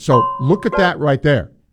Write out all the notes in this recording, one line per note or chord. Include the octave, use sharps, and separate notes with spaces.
C#5 B5 C6
F#4 B4 D5 A5